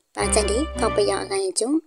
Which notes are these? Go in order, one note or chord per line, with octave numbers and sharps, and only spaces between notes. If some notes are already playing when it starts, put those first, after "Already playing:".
C2 C3 G3 C4 D5
B1 B2 B3 D4 D5